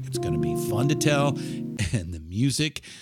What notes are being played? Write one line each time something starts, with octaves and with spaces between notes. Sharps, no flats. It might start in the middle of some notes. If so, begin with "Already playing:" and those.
Already playing: C3
F4
D#3 F#3 A#3
F4
C3 F4
D#4
D#3 F#3 A#3
C4
C3 A#3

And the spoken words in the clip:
It's going to be fun to tell, and the music